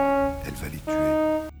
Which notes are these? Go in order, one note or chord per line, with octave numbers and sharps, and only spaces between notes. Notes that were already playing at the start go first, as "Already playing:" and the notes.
Already playing: C#4
D#4